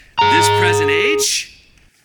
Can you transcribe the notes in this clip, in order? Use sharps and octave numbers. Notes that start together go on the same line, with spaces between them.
G#4 A#5